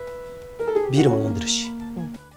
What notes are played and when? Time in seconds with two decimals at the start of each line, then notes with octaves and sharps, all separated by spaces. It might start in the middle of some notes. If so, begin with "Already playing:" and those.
Already playing: B4
0.59 A#4
0.67 A4
0.75 G#4
0.83 G4
0.97 F#4
1.10 C#4
1.24 A#3